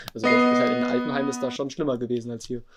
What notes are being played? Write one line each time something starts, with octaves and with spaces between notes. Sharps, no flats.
B3 D#5 C7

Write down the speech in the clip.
Also das ist halt in Altenheim ist da schon schlimmer gewesen als hier.